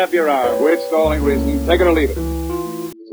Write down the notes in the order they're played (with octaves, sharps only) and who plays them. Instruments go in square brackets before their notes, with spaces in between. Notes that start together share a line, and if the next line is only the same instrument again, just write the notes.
[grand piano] G4 B4 C#5
[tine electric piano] C#2
[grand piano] A#3 C#4 A4
E3
[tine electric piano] F4